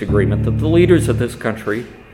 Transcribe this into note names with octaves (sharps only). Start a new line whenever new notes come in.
D2 A2 D3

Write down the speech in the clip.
agreement that the leaders of this country